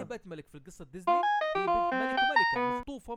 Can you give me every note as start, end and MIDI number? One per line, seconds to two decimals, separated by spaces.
1.07 1.23 65
1.23 1.39 80
1.41 1.54 75
1.55 1.67 67
1.67 1.91 65
1.91 2.14 60
2.17 2.30 79
2.36 2.51 82
2.56 2.78 59